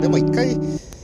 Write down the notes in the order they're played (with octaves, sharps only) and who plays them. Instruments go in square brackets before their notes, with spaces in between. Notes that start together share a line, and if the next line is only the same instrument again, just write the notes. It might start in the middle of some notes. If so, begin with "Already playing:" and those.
Already playing: [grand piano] D#3 F#3 D4